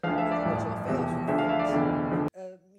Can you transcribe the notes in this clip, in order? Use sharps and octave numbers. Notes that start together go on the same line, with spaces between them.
D2 D3 F3 F5
E5
D5
A1 G2 F3
E1 E2 C3 F3
D2 D3 F3 E5
F5
E5
D5
F1 E2 D3
D3 F3